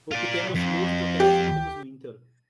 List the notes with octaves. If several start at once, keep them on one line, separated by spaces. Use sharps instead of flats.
F4 D5
F2
G4